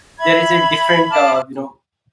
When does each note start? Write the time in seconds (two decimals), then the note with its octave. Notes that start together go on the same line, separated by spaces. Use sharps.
0.18 E5 B5 G#6
1.11 F5 A5 D6 F6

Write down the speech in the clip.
there is a different uh, you know